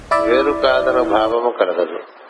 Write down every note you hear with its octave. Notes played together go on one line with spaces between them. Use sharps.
E4 D5 E5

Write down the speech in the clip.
వేరు కాదన భావము కలగదు.